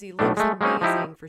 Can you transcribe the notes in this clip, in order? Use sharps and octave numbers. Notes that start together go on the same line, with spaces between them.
B1 A2 A3 D4
G#3 A3
G#3 A#3 C4 C#4 D#4
F3 D#4 E4 G4